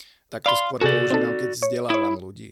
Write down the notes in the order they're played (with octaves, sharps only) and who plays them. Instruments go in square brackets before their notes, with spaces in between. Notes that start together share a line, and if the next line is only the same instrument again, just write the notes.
[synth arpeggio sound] D5 B5 [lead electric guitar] F5 C6
[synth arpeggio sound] C3 G#4 A4 [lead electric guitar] F#4 D5
[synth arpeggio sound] C4 D#4 A4
C#5
[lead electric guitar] E4 [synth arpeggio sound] C#5 D#6